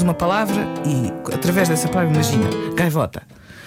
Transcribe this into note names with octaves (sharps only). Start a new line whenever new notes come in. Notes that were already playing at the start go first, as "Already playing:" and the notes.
Already playing: D#2 D4
D#3
E3 C4
D2
D2
C3
C4
E3 B3
G#2
G#2 A#3
A3
E3
G#3